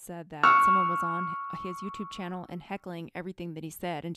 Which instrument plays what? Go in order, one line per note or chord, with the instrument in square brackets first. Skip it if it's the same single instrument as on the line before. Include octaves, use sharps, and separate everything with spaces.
[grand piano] C#6 E6 F6